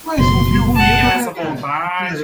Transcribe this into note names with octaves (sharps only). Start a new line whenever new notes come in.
F#1 B2 C6
F#5 A5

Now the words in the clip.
Mas eu não foi vi o Vinha né, nessa vontade.